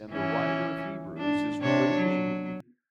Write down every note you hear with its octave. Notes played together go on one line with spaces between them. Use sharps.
E3 C#4
D4
C3 D4 C#5
F#3